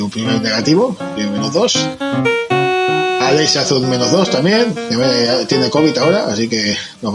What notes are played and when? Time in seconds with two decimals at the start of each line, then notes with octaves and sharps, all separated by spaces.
0.25 C3 C4
0.62 D#3
1.00 F3 C#4
1.37 C#3
1.75 D#3 C4
2.01 C#4
2.13 C3
2.25 A#4
2.51 C#3 F#4
2.88 D#3
3.26 F3
3.45 F#3
3.64 F#3
3.83 F#3
4.01 D#4
4.27 A#3
4.51 A3
4.76 A#3
5.02 C#4
5.27 F4
5.51 F#3 A4
5.77 D#3 A#4
6.02 C#3 A#4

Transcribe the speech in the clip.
un primer negativo, un menos dos. Alex se hace un menos dos también, que me- tiene COVID ahora, así que nos